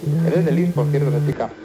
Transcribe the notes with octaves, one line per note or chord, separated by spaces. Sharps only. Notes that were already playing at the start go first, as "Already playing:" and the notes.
D3
E3
E3
E3
F3
D3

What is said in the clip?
Eres de Liz, por cierto, esa chica.